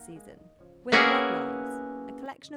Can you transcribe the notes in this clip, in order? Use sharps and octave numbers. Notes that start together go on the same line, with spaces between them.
A#3 B3 C#4 E4 F#4 G#4